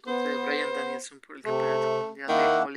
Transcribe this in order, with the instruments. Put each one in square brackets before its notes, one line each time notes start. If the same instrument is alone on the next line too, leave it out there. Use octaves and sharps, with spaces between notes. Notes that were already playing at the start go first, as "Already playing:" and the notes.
[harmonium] B3 [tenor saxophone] C5
[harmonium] C3 [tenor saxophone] A3
[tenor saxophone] D#3 [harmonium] A#3 E4 F#5